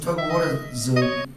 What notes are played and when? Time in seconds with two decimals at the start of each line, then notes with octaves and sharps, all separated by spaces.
0.18 E5
0.30 D#5
0.96 D#5
1.02 C#5